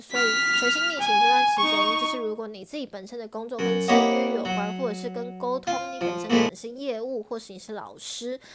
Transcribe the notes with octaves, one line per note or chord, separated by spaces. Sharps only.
F6 B6
G#5
D#4 C#6
F#2
A#3 E4 G4 C#5 D#5 F#5
F#3
F4
F3
A#2 F3 G#3 A3 E4